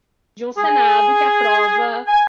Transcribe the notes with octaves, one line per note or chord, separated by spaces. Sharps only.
G#4
G#5